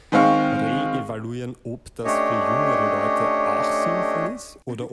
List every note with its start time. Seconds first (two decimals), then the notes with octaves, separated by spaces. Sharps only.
0.12 D#3 G#3 C4 F5 C#6
2.05 A3 C#4 D4 G4 C#5 D#5